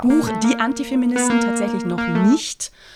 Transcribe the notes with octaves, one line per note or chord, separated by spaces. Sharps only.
A#3
A3
A#3
B3
A#3
A#3
A3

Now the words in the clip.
Buch Die Antifeministen tatsächlich noch nicht